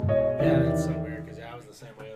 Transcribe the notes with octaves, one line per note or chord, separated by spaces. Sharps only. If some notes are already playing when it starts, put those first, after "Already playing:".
Already playing: B2 G#3
C#5 D#5
E2 C3 D#3 D5 E5